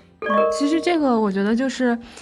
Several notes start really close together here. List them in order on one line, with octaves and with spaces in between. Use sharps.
A4 D5 C#6 D#5 A#4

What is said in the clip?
嗯，其实这个我觉得就是